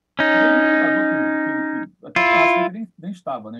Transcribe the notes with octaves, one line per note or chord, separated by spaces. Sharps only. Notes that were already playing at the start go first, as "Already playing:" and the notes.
C#4 D#4
E4 F4